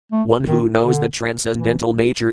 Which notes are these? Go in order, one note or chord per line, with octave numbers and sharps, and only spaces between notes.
A3
D#3
D3
E3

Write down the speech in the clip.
One who knows the transcendental nature